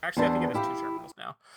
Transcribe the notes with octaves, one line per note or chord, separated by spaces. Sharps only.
E2 E3 D4 C5 A5
E4 G4 F5 G5